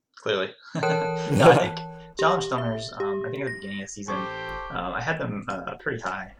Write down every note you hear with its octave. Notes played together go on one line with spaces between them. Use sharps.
E3 A#4 C#5 A5 F#6
G4
E5
G4
A#6
A1 G4 A4 C5 C#6 D6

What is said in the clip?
clearly. no, I think Challenge Stoners. Um, I think at the beginning of the season, um, I had them uh, pretty high.